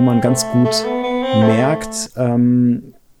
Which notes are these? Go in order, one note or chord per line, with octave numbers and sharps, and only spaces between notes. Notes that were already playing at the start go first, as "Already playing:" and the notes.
Already playing: C4
A3
A3
B3
B3
C4
A3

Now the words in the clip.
man ganz gut merkt, ähm,